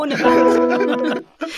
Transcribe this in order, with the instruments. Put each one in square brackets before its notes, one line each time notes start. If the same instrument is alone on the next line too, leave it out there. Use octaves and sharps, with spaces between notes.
[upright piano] B3 [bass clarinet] E4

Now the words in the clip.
ohne Wand.